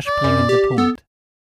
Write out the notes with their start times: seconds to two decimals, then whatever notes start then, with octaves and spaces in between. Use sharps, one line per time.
0.07 D5
0.24 F#2
0.49 G4
0.78 B3 A4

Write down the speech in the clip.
springende Punkt.